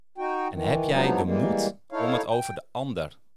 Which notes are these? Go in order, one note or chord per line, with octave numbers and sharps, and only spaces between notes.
D#4 F#4 G5
D#3 E3
F3 F#3 G#3 B3 D4 D#4
E3 G3 G#3 A#3
D#4 E4 A4 C#5 F5
G5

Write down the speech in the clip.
En heb jij de moed om het over de ander